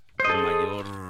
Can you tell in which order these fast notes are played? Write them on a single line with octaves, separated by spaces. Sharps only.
C5 D#5 A4 G#4